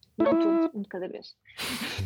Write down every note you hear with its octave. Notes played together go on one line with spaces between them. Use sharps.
E4
C#5
E4